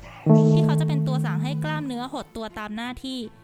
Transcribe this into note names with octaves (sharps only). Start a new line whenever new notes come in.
D#3 A3